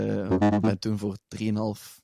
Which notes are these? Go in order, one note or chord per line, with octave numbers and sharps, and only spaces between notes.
F#2
G#2
G#2
A2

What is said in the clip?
Ik ben toen voor 3,5